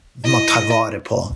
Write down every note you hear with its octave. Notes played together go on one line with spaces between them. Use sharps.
E4 D#5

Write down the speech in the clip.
Man tar vare på